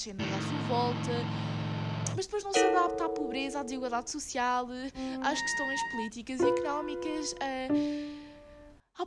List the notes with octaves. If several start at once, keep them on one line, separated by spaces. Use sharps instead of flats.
A2 D#3
E4 A4 A#4 C#5 F#5
C4
A#5
F4 B4
D4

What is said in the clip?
cenas à sua volta, mas depois não se adapta à pobreza, à desigualdade social, às questões políticas e económicas, a, ao